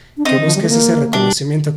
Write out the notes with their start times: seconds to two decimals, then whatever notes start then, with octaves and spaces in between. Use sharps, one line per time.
0.17 D4
0.25 C4 D#4
0.39 D#3
0.47 F3
0.55 G3
0.62 A3
0.69 A#3
1.13 G3 D4